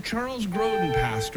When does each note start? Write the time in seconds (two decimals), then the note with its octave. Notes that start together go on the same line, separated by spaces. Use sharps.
0.54 A4 G5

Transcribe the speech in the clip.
Charles Grodin passed